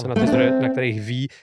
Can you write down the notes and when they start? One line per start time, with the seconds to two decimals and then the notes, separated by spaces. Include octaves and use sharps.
0.16 A3
0.21 B3
0.27 D4
0.32 C4